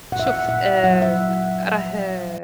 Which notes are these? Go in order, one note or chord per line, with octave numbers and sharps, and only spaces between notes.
A#2 F#5
E5
F#5
A#2 E5
F#3 F#5
E5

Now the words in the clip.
شوف آآ راه